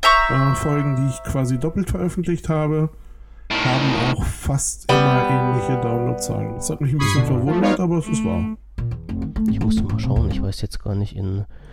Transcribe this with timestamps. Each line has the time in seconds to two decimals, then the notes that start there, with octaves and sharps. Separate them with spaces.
0.03 C5 E5 A#5 C#6
3.51 A2 D#3
4.89 G3 B3 G5
6.99 B5 C#6 D#6 G#6 B6 C7
7.15 B2 D3
7.31 G2
7.46 F3 A3
7.60 B3 D#4 F4 C#5 F5
8.03 A3
8.78 A#2
8.91 E2
9.09 F1
9.22 D#3
9.36 A3
9.48 G#1
9.61 A3
9.77 E2
9.89 A1
10.03 C3
10.16 D2
10.31 C2